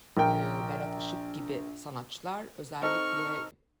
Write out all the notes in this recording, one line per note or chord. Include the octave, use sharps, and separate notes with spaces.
A#1 A#4 G5
C4 D#4 A4 C#6 F6